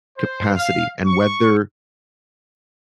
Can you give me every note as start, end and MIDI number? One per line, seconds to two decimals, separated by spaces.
0.17 0.48 72
0.55 0.86 77
1.06 1.53 85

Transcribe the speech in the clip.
capacity. And whether,